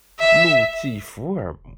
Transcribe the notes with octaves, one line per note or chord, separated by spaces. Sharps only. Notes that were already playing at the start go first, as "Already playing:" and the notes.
E5